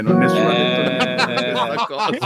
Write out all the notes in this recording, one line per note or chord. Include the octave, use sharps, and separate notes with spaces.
E3 F#3 A#3 F#4 C#5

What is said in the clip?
Non- nessuno ha detto niente Eh, cosa.